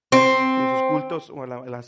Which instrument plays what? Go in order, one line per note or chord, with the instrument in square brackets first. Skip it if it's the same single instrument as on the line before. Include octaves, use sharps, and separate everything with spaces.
[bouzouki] C4